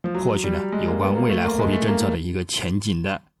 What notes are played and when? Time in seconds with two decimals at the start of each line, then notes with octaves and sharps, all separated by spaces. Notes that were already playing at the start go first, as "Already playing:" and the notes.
0.04 F3
0.15 F#3
0.44 G3
0.72 G#3
0.87 A#3
1.01 B3
1.16 A#3
1.30 A3
1.44 A#3
1.59 G#3
1.73 A3
1.88 A#3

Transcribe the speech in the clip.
获取呢有关未来货币政策的一个前景的